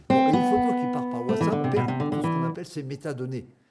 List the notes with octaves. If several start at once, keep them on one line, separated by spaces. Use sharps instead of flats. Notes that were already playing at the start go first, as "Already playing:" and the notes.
C4
B3
A3
E3
D3
C3
B2
C3
D3
D3
E3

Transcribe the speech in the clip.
Bon, et une photo qui part par WhatsApp perd tout ce qu'on appelle ses métadonnées.